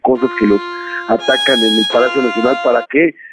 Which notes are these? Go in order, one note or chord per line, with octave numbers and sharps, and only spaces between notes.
F4
G#5
F4 F5